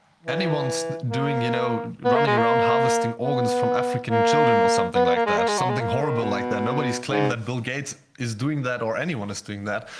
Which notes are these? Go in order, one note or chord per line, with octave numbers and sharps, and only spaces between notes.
E3
A#3
B3
A#3
G#3
A#3
B3
A#3
B3
B3
A#3
G#3
A#3
G#3
F#3
G#3
A#3
D#3
B2
G#2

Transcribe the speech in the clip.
anyone's doing, you know, running around harvesting organs from African children or something like that, something horrible like that. Nobody's claiming that Bill Gates is doing that or anyone is doing that.